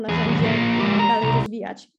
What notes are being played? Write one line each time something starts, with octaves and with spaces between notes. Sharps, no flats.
E2 G#4
D#2 F#3
F3 A#3
G#3 G4
A#5
C2